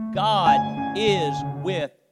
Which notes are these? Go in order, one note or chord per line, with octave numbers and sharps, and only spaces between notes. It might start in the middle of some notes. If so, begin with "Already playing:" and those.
Already playing: A3
D3
A3 G#5
C#4
D3
C#3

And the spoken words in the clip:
God is with